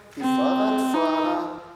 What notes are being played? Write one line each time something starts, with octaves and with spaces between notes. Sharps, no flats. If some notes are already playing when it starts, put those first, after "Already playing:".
C4
D#4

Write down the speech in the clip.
die Fahrradfahrer